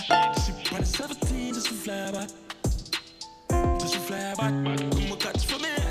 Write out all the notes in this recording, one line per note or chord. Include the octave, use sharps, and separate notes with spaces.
F5 A5
C4 F4
C#3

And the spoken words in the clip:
Ship on the 17 just to fly back. Just to fly back. Come a catch for me,